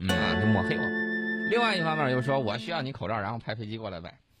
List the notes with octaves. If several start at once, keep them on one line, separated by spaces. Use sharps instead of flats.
D2 F3 A3 C#5 F#5 A6